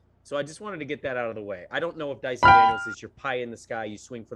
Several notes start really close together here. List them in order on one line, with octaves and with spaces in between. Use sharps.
B5 F6 G5